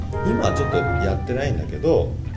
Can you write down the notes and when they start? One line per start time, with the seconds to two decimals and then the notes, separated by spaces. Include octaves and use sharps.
0.13 G#3 A#4
0.28 F3
0.42 G#3 D#5
0.51 C#3
0.57 D#3
0.72 C#3 F5
0.87 A#2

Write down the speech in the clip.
今はちょっとやってないんだけど、